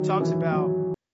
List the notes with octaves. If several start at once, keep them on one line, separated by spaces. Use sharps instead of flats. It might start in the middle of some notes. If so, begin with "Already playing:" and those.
Already playing: D#3 F#3
E3
F#3